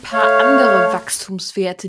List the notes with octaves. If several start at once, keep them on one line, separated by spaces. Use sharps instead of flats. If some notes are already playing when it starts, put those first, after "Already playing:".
A3 C#5 F5